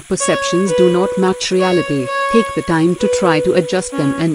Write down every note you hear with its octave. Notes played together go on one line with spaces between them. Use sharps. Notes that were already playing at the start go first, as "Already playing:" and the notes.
C#5
B4
C#5
C#5
B4
C#4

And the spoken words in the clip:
perceptions do not match reality, take the time to try to adjust them and